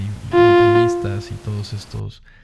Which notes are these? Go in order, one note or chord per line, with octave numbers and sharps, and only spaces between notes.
F4